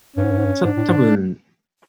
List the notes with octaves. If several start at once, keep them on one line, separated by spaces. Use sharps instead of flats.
G2 C#4
G#2
G2
G#2
G2
G#2 D4
A2
G#2